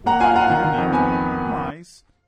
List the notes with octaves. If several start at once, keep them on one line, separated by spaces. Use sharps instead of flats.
A#3 F#5 A#5
F4 F5 G#5
F4 F#5 A#5
D#3
D#3
F2
B3 G#5 B5